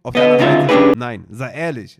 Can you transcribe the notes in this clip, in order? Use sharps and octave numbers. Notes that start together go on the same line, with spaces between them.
B3 D#5
D2 C#3 D#4 F4 E5
C#4 D4 F4 G4 G#4 B4